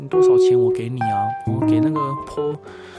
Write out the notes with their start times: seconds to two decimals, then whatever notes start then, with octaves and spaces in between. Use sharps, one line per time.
0.13 F#4
1.01 G5
1.47 A2
1.62 D#4
1.96 C6
2.37 A4